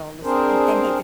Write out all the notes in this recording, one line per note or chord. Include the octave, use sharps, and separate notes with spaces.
C4 D4 G#4 A#4 C5